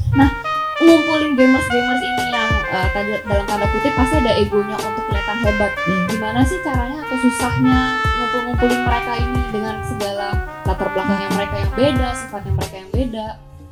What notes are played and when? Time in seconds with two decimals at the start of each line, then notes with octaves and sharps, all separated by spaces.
0.13 A#4
0.44 D#5
0.76 D5
1.38 C5
1.70 F#5
2.01 F#5
2.33 D5
2.63 C5
3.26 A#4
3.57 A4
4.51 G4
4.82 A4
5.14 A#4
5.46 C5
5.77 D5
6.08 C5
7.03 A#4
7.65 A4
8.59 F#4
8.90 G4
9.21 G4
9.53 G4
10.16 F#4
10.47 D#4
10.78 D4
11.72 C4